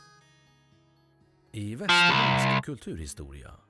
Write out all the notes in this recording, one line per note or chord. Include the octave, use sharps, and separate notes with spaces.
F3
C2